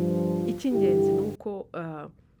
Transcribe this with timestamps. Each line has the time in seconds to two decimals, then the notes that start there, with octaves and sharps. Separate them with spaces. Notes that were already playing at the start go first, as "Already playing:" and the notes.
Already playing: G2 F3
0.72 G2 D3 G3 E4 G4